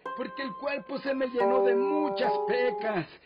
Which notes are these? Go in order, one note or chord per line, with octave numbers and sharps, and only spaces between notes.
C5
D#6
G3
G#4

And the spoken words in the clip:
porque el cuerpo se me llenó de muchas pecas.